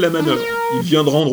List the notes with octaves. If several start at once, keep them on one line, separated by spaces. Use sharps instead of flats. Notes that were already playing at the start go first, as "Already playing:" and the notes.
D4
E4
D#4
A#4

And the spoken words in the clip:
la manœuvre. Il vient de rendre